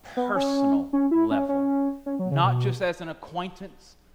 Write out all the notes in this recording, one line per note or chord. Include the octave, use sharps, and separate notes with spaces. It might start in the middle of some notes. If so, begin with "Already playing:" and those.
B3
C#4
C#4
E4
C#4
C#4
C#4
F#3
C#3
B2